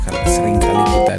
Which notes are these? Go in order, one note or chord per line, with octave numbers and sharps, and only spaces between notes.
B4 C#5 F5
F3
G#4 A#4
F#5 G#5 D6
C5 F#5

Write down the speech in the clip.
karena sering kali kita